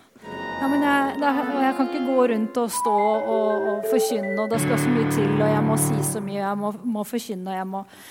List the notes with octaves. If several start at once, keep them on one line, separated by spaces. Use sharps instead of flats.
F#1 F2 G#3 C#4 B4 A#5
B3 C4 A4
G#3 C4 C#4 F4
B5
G#5
C7
C#5
G4
G6
E5
A4
G5
C#5
B6
D3 F#3